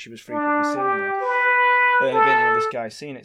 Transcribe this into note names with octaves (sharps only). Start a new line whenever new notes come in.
D4
G4
B4
A4